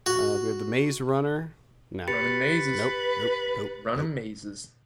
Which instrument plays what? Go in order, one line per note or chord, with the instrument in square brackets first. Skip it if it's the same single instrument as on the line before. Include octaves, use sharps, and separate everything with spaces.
[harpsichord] F#4
[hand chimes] G4 A6 C#7 [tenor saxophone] B4